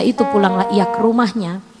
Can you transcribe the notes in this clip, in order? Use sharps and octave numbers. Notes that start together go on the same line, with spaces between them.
C#4
A#3
A#3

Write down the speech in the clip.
itu pulanglah ia ke rumahnya